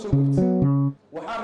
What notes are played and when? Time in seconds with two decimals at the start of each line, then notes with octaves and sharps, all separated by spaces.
0.13 C#3
0.37 F#3 B3
0.62 C#3